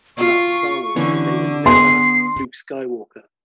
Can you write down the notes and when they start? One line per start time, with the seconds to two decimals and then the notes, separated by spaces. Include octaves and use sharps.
0.17 F4 C#6
0.96 D3 E3 C#4
1.66 B3 G#4 C6 C7